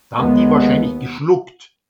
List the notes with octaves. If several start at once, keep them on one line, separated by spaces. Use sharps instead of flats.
D#2 G#3 B3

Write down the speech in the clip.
Da haben die wahrscheinlich geschluckt.